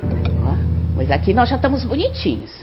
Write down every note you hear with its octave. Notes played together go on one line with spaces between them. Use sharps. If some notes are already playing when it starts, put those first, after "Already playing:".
E2 G2 A#2 D3